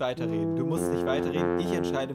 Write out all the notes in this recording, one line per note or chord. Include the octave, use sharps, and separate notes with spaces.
E3
F2
F2
F2